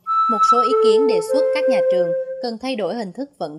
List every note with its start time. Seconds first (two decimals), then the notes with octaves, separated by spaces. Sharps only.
0.07 E6
0.70 A4
1.29 C5